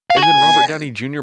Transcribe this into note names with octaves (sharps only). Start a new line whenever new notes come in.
F5
F#4
G#5